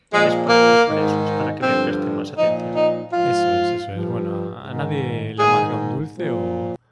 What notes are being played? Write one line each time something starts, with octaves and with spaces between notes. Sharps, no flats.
A#2 F3 G#3
A#3
G#2 D#3
G2 D3 F3 C4
A#2 F3 D#4
D#4
G#2 F3 F4
G2 F3
G#2
D#3
G#2 D#3 G#4
A#2 F3